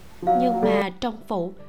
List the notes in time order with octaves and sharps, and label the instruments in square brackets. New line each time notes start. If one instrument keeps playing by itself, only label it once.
[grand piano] F3
[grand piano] F#3 [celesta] F5
[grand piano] F#3
[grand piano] G3 [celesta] A4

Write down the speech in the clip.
Nhưng mà trong phủ